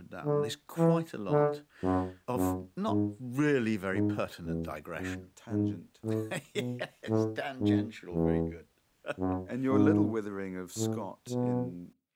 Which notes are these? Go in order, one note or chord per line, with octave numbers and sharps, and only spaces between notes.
D3
E3
D3
F#2
F#2
G#2
G#2
E2
F#2
G#2
A2
B2
A2
G#2
E2
F#2
G#2
A2
B2